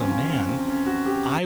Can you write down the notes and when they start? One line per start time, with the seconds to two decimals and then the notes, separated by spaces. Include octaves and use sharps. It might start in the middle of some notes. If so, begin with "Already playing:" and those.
Already playing: E2 C#3 F3 C4 C#4
0.11 C#4
0.26 C4
0.30 C#4
0.49 C4
0.68 C#4
0.86 F#4
1.06 G4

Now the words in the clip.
a man, I